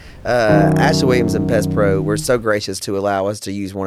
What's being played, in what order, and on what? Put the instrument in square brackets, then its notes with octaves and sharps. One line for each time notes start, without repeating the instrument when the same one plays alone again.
[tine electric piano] F#2 [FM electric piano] D#3 D#4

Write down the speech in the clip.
Uh, Ashley Williams and Pest Pro were so gracious to allow us to use one